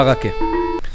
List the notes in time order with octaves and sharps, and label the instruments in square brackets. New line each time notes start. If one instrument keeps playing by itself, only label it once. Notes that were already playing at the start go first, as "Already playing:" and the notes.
Already playing: [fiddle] A4
[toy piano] E4
F4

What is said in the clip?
הברקה.